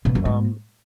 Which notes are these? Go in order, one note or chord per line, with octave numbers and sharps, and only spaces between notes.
B2
F#2
G#2